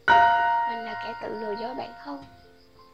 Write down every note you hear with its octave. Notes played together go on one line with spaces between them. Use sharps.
F5 A#5 F#6